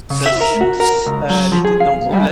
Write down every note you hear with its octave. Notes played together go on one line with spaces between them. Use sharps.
C#3
E5
A#4
F#4
A#4
C#2
F#3
F3
G#4
F5
G3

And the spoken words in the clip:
Ça, c'est- Euh, les têtes d'ampoule, Voilà.